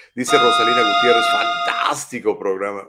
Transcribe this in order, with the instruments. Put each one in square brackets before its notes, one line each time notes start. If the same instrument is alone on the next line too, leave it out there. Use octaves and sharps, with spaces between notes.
[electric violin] F5 D#6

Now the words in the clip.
Dice Rosalina Gutiérrez, fantástico programa.